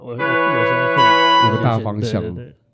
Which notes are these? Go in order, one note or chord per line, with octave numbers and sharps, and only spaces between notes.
E3 B4 C#5
B5